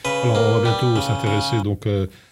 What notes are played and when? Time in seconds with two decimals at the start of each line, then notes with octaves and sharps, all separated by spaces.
0.05 C#3 B4
0.35 A#3
0.65 G3
0.96 C#3
1.27 C#3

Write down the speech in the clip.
Alors, on va bientôt s'intéresser donc euh,